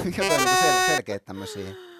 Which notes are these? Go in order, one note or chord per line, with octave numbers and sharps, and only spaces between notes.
G3
E4
G4
F#4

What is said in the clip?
jotain niin kuin sel- selkeitä tämmöisiä